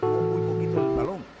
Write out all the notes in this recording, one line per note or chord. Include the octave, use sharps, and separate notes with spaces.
A2 F#4 A4
E3
A2
E3
C3 E4 G4